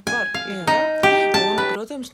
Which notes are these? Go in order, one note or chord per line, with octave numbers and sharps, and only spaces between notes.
G#5
F5
D#4
G4
A5
B4